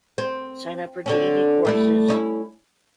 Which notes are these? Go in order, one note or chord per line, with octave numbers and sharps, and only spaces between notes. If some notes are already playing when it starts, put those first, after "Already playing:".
C4
D3 C4 C#4
G3 A3 E4
C#4 D#4 E4